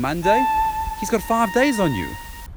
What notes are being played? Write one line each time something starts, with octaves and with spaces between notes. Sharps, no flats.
A5
A#5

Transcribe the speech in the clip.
Monday, he's got five days on you.